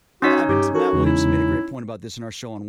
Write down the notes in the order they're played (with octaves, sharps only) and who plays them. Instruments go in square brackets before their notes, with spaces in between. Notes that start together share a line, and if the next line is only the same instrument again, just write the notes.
[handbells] C#4 D#4 C#5 [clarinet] F#4 [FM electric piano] C6 A6 B6
[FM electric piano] G2 [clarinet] G4
[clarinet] F#4 [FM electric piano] A4 A#4
[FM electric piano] E2 C#3 G#3
[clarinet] E4